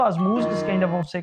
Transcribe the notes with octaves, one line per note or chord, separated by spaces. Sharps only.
G5 C#6 D6
F#2 D#3 F4 D#5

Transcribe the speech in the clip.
as músicas que ainda vão ser